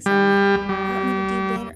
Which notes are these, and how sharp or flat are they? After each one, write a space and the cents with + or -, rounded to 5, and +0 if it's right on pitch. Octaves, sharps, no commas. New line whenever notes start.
G3 +25
G3 -30